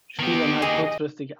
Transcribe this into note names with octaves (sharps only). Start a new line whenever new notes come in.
D#3 B3 G4
G#4 D#5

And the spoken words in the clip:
Spiel dann halt kurzfristig